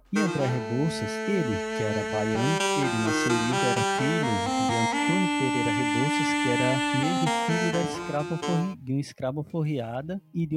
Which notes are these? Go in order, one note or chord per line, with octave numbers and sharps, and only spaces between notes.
D#3
F3
G3
A3
G3
G3
F3
D#3
F3
G3
G3
A3
A#3
C4
A#3
D4
C4
A#3
A3
D3
F3
F3
D3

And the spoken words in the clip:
E André Rebouças, ele que era baiano, ele nasceu livre, era filho de Antônio Pereira Rebouças, que era negro e filho da escrava forri, de uma escrava forriada e de